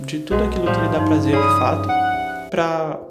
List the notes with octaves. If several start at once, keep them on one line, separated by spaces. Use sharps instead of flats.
B1 B2 G#3
A2 F3 G3 G4
G2 D#4 C6
C#4 G#4 D5 B5 D#6
F#5